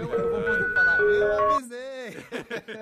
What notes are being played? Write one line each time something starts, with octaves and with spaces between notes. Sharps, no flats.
A#4
F#6
F#6
G#4
D#5
C#6